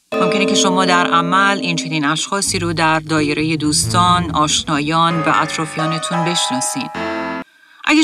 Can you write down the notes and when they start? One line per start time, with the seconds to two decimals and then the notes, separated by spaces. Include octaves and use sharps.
0.12 A2 C4 A4 D5 D#5 D#6
2.47 G#1
3.18 F4
3.39 C3
3.64 E2
3.83 A2
4.00 E2
4.31 D#2
4.58 B3
4.74 D2
5.10 D2 G#2 C#5 D#6 C7
5.34 G1 A6 C#7
5.79 D5 D#5 F#5 C#6 D#6
6.12 D5 D#5 G5 G#5 B5 E6
6.94 F2 A3 E4